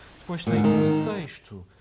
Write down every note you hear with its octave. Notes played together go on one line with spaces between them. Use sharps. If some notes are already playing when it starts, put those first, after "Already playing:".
A#2
G#2
D#3